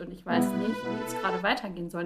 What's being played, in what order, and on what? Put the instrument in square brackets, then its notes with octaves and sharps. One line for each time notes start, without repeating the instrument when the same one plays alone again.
[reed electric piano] B2 B3 E4 [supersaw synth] B4
[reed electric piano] B2 B3 E4 [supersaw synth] A4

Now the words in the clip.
und ich weiß mhm. nicht, wie es gerade weitergehen soll.